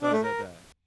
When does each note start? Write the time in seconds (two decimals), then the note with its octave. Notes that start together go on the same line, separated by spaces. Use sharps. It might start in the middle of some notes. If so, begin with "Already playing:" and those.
0.01 D4
0.12 A3
0.23 A#4